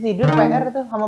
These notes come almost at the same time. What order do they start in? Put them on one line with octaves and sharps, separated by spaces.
D3 D#3 D#4 A#3